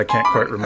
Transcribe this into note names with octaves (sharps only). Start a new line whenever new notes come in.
G#5 C6
B5 D6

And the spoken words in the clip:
I can't quite remember.